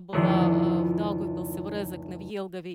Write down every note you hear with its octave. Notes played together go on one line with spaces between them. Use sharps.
F1 C#2 D#3 D4 E4